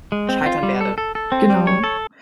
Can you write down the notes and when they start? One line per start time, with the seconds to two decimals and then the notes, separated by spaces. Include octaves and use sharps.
0.12 G#3
0.29 C4
0.46 F4
0.63 G3
0.81 A4
0.98 A4
1.15 A4
1.32 C4
1.50 G3
1.67 C#5
1.84 A4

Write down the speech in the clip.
scheitern werde. Genau.